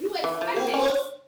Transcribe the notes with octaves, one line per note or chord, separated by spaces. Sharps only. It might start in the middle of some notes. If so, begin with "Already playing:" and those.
E3
F3
A#3
C#4